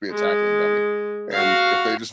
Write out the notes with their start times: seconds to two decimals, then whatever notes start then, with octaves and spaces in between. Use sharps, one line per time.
0.11 G#3
1.32 F#4 F5